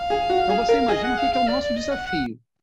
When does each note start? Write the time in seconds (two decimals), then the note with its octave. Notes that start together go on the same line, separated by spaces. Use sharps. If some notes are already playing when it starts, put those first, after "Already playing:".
Already playing: F5
0.10 G#4
0.30 F#4
0.49 G#4
0.69 A#4
0.88 G#4 D#5
1.03 F#5
1.18 F5
1.33 F5
1.47 D5
1.62 D5
1.76 D#5
1.91 F#5
2.06 F#5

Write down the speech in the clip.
Então você imagina o que é o nosso desafio